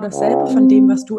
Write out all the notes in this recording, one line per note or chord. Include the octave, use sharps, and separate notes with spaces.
C#2
C4